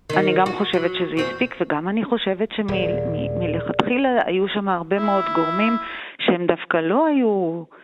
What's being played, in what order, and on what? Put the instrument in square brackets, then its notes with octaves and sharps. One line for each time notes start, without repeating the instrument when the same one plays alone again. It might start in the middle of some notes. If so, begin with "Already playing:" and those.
[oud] D#3 D#4
F#4
F#3
E2 C4 F#4
[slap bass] D#1 [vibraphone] G#4 A#4 D5
[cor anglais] E4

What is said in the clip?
אני גם חושבת שזה הספיק, וגם אני חושבת שמלכתחילה היו שם הרבה מאוד גורמים שהם דווקא לא היו...